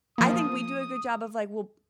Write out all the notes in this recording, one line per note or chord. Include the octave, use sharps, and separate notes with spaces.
F3 A#3 D#6